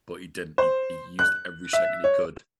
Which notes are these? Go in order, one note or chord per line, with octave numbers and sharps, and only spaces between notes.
C5
F#6
E5
C#5